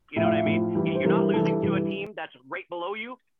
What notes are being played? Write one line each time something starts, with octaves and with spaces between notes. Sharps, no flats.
A2 F3 E5
F5
E5
A2 F3
G2 E3 G3
C5
G2 E3 G3 A#4
G2 E3 G3 A4
G2 E3 G3